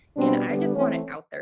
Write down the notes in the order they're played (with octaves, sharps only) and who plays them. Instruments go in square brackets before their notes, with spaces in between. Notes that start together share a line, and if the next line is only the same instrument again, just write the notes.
[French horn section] B2 G3 B3 C4 D4
D3 G3 B3
E3 A3 C4 C#4